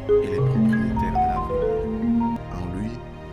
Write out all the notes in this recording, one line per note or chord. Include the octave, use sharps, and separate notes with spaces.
G#4
C3
A3
G#6
A#5
F#5
C6
B4
A4
A3
A#3
A#5